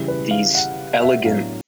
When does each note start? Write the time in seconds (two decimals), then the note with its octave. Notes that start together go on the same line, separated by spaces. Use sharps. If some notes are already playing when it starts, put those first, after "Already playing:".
Already playing: C#3 E3 G3
0.08 B4
0.31 F5
0.55 F#5
1.02 E5
1.24 A2 F#3 B3 D4 F5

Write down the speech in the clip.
these elegant